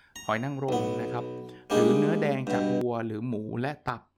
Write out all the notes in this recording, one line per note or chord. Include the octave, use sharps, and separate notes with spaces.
A#5
B1 B3
G3 G#3 A#3 D4 D#4 G#4
G2 B2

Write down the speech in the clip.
หอยนางรมนะครับหรือเนื้อแดงจากวัวหรือหมูและตับ